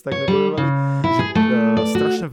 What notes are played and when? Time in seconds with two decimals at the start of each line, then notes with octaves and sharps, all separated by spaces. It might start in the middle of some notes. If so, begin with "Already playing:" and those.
0.11 C#5
0.28 G3
0.57 C#3
1.04 E4
1.19 G#4
1.35 A3
1.77 D5
1.95 F#4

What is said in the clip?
tak nebojovali, že uh, strašne